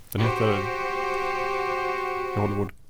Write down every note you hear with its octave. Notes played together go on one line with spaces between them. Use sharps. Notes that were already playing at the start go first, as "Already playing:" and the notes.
F#4 G4 C5